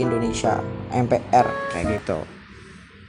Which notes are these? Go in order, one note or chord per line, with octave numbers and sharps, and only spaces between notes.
E4 G4 B4
D#1 A1 A#2 A4
G2 B2 E4 A#4 C5
A4 C#5
E2 A3 B3 D#4 D#5 F5